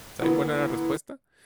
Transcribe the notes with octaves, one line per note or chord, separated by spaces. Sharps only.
D3 E3 A#3 B3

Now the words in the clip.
¿Saben cuál es la respuesta?